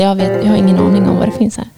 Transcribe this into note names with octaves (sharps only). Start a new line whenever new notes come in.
A#2 G3
F3
F3
G3
F3
F3 G#3
A#2
F3 C4
F3